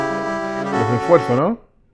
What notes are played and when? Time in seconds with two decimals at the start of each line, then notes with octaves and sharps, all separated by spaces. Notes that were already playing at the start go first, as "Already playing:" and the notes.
Already playing: C#3 E4 G4
0.10 G3
0.26 G3
0.41 G3
0.56 C#3
0.65 G4
0.71 C#4 F#4 A4
0.87 C#4
1.02 C#4
1.17 C#4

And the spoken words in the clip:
los esfuerzos, ¿no?